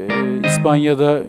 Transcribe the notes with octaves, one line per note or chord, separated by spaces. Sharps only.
G#3 A#4 D5
D#3 C5 D#5